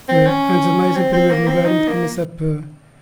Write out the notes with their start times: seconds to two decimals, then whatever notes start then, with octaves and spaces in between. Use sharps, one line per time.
0.09 C4
0.26 C#4
0.95 C4
1.13 C4
1.30 A#3
1.47 C4
1.65 D#4
1.88 A#3